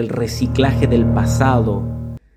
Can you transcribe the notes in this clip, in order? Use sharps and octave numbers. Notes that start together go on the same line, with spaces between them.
D#2 A#2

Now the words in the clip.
el reciclaje del pasado